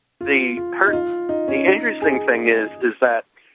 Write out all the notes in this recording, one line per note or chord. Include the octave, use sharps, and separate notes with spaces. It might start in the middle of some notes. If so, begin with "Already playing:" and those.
F4
F4
D#4
F4
D#4
C#4
D#4
G#4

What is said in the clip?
the per- the interesting thing is is that